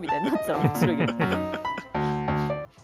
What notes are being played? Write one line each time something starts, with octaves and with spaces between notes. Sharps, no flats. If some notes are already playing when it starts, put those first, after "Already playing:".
A5
D#5
D3
A#2
F#2
D#4
B5
D2
D2
D5